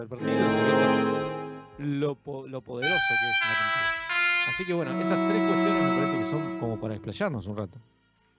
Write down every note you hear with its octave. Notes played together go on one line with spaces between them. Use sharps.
A2 D#3 C4 G#4
G5
E4
F4
F#3 E4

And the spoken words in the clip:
del partido, sabiendo lo, po- lo poderoso que es en la pintura. Así que bueno, esas tres cuestiones me parece que son como para explayarnos un rato.